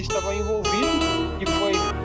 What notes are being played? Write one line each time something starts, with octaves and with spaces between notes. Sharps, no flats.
A4
G#4
E4
E4
E4
G#4